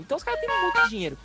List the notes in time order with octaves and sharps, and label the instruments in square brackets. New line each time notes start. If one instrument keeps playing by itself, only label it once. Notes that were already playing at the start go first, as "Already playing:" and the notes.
[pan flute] D#5
[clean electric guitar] C#5 [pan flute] A#5
[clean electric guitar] A#4 G5 [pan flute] F6